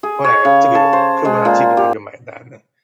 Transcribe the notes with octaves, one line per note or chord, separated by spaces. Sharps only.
G#4
C#5
C#3
A5
C5
G#3
A#2
G4